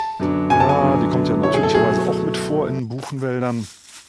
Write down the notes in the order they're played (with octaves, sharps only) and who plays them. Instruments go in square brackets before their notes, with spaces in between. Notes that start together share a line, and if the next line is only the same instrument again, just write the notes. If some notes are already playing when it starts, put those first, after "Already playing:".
Already playing: [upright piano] A5
[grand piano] F#2 D3 F#3 B3 D4
[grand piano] F#2 D3 F#3 B3 D4 [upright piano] G#5
[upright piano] A5
G#5
[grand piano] F#2 D3 F#3 B3 D4
F#2 D3 F#3 B3 D4
[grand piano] B2 F#3 A3 E4 [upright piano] C#5
[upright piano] G#4
A4
[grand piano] B2 F#3 A3 E4 [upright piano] G#4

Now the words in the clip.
Äh, die kommt ja natürlicherweise auch mit vor in Buchenwäldern.